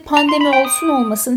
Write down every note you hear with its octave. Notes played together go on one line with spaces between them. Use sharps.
A#5
C6
B5
G5
D#6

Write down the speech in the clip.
pandemi olsun olmasın